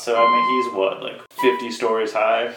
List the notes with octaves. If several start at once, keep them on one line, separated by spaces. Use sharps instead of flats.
C6
B5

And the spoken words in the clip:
So I mean he's what, like fifty stories high?